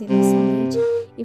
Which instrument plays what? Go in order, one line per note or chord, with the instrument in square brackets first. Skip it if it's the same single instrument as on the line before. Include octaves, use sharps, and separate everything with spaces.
[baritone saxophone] C3 [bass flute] G3
[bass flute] A#4